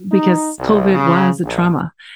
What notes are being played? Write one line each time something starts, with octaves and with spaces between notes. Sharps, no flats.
D#4
C2
C#3
A#1